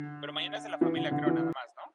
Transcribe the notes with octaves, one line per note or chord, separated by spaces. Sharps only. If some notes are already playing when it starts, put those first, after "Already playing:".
Already playing: D3
E3
D3
D3
E3